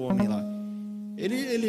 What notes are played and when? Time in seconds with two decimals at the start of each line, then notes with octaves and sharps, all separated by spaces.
0.10 G3
0.19 G#3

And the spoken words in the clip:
homem lá. Ele, ele